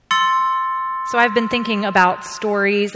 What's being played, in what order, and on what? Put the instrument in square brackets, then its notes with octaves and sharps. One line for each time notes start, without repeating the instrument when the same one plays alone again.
[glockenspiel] C6 E6 A6 C#7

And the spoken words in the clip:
So I've been thinking about stories,